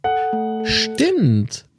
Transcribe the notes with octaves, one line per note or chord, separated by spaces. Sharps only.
A4 F#5
A3
A4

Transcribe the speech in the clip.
Stimmt.